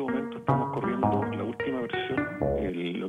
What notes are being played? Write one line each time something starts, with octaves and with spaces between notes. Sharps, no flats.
A#3
C#3
G3
G#2
A#3
A#4
F#4
D4
C#2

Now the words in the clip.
momento estamos corriendo la última versión, lo